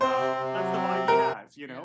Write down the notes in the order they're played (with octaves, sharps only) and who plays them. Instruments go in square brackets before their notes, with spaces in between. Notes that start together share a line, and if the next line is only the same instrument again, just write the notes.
[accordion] C4 [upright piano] C5
[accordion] C3
C3
F#3
C4
C3
[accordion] C3 [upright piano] A#4